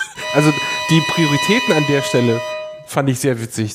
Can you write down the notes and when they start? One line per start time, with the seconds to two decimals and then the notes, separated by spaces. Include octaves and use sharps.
0.18 D#5 B5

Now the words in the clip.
also die Prioritäten an der Stelle fand ich sehr witzig.